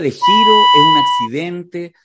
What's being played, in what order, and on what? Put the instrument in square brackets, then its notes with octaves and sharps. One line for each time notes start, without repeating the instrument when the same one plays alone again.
[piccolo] B5